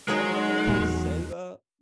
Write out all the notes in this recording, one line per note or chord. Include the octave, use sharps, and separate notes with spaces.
D#3 F#3 G#3 D#4
E1 A#2 G3
E2